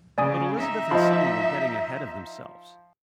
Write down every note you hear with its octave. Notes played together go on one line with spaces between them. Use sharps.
C#3 D5 G#5 D#6
D#4 E5
F3 D#5 B5